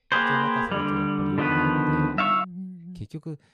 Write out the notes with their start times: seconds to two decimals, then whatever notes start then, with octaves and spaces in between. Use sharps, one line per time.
0.12 A#3 G4 G#4 B4 C5
0.72 D3 G3
1.38 D3 D#3 F3 B3 B4
2.18 E5 F5 C#6 E6